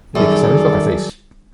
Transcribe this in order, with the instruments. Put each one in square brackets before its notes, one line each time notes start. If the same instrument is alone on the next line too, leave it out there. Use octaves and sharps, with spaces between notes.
[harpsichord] F#2 [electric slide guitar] D#3 G3 [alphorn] G#4 [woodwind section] A4 D5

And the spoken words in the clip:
De que sabéis lo que hacéis,